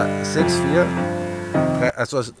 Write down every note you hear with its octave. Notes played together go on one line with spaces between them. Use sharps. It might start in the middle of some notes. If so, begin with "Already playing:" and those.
Already playing: G2 D3 G3 D#5
F2 C3 F3
G2 F3
F2 C3 D#3 D#5